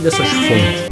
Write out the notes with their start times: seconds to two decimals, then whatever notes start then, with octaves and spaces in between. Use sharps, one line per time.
0.13 G4
0.23 D4
0.33 C4
0.44 D#4
0.54 F3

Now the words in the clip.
dessas fontes.